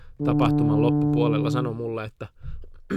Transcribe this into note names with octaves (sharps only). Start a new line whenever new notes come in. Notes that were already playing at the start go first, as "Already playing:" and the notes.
D3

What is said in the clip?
tapahtuman loppupuolella sanoi mulle, että